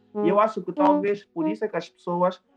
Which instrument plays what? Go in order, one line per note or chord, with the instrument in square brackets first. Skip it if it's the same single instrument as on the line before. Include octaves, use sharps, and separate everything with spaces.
[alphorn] G#3
D4
D#4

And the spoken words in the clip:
E eu acho que talvez por isso é que as pessoas